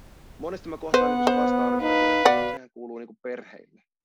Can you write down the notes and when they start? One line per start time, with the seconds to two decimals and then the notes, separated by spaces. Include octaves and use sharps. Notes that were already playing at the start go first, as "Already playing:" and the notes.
0.94 B3 B4 C5 F#5
1.27 C5
1.81 D#4 B4 F5
2.25 B2 D5 F#5